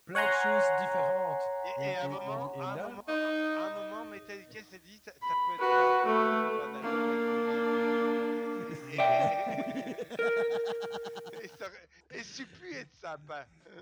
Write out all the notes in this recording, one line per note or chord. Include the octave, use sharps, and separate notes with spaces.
C#5 F#5 G#5 A#5 C6
D#4
B5
F#4 B4
A3
A#3 D4
D5 E5 G5
A#4